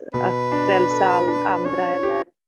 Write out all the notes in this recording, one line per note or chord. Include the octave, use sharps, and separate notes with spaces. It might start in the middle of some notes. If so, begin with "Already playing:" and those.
B2 B4
D4
A4
D4
C#4 C#5
G4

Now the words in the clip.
att frälsa andra eller